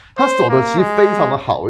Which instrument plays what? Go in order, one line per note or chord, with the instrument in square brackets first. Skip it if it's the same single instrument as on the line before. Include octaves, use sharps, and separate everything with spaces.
[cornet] C5
A#3
G#3